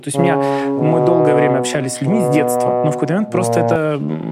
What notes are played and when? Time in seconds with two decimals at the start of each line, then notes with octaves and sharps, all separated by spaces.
0.15 C#3
0.79 B2
2.05 B2
3.32 A#2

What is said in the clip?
То есть меня, мы долгое время общались с людьми с детства, но в какой-то момент просто это...